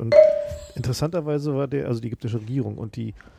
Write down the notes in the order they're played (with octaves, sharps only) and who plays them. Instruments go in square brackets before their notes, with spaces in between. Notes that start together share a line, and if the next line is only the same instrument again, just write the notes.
[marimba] D5 D#5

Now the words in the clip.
Und interessanterweise war der, also die ägyptische Regierung und die,